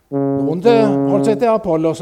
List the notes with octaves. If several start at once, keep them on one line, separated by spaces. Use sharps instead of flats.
C#3
C#3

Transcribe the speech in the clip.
Noen til, holdt seg til Apollos,